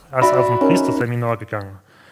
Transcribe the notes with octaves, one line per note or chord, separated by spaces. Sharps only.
F#4 D5 E5 B5
C#4 D#4 A#4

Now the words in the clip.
Er ist auf ein Priesterseminar gegangen.